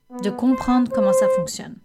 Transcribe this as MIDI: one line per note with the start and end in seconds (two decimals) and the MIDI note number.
0.11 0.37 59
0.51 0.78 72
0.92 1.44 72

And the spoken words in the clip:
de comprendre comment ça fonctionne.